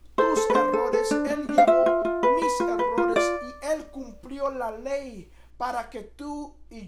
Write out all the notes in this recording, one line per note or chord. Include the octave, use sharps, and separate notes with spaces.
A4 C5
A4
B4
D4 C5
A4
A4
D4
D4
D4
F5
F4 E5
F4
F4
B4
B4
F4
B4
F4
F4 D5